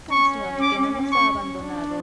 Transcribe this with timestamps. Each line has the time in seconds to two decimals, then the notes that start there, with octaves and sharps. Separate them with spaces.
0.11 C#4 C#6
0.61 D6
1.12 C#6
1.63 D4